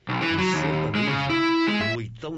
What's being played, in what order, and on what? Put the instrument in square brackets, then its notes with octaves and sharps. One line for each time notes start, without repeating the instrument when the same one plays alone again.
[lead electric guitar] B1
E3
F#3
D#2
G#3
C#3
E4
G#3
E5